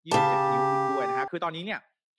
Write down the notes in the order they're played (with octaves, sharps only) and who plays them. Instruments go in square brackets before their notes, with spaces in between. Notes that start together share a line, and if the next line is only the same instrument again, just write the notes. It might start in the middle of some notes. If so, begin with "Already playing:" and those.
[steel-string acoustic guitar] C#3 A5 [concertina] G4